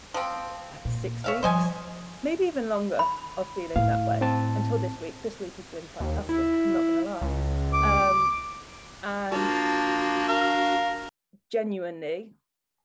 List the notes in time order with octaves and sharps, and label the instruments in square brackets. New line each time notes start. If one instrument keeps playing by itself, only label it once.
[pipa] F3 C4
[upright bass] A#2
[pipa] C#5 E5 F5
[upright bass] F3 G3 [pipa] C5 D#5 G#5
[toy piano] B5
[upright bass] A2 [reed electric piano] F5
[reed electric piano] C4 A5
[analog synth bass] D#2
E4
C#2
[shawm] D6
[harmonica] F3 A#3 A5 [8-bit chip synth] D4 F#4
[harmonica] A#4 F5